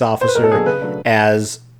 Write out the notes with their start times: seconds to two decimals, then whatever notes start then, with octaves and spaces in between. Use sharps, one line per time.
0.21 C5
0.28 B4
0.35 B2 A#4
0.43 A4
0.51 F#3 A#3 D4 G#4
0.66 C#3 B4
0.81 F#3 A3 D4